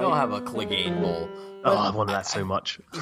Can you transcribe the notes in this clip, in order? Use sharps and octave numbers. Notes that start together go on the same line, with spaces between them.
B3
G#3
G3
F3
G#3
G3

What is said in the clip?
They'll have a Clegane bowl. Oh, I wanted that so much.